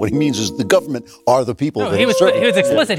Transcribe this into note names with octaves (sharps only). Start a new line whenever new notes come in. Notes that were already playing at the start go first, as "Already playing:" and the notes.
Already playing: A3 C#4 E4
A#4
C5
C#5
C#5